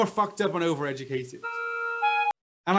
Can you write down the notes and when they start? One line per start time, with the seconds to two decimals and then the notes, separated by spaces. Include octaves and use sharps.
1.43 A#4 E6
2.02 G#5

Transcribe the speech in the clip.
are fucked up and overeducated. And